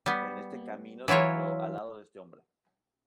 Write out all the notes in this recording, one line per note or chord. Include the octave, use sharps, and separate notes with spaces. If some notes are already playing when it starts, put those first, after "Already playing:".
G3 B3
E3 F#3 E4 F4 C#5